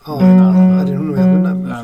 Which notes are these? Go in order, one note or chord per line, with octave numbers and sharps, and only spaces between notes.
F#3
F#3
F#3